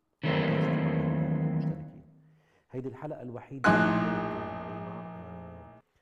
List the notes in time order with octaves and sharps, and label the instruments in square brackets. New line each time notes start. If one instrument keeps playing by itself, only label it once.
[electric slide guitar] D#3 E3 F#3 A3 A#3 C4
[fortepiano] A#1 A2 D#4 G#5 C6 F#6